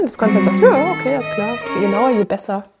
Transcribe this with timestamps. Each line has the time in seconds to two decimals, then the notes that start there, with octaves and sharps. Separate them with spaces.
0.21 F#3 G3 C4 F#4
0.74 D#3 A4
1.21 D#5 E5
1.64 C#4 A#4 C#5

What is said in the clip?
Das Konferenz sagt, ja, okay, alles klar. Je genauer, je besser.